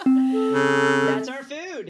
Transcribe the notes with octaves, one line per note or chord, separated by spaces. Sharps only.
C4
A4
C#3